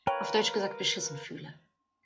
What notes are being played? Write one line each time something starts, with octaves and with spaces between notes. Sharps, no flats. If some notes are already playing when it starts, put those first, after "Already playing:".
A#4 B4 C#5 F5 G5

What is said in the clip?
auf Deutsch gesagt, beschissen fühle.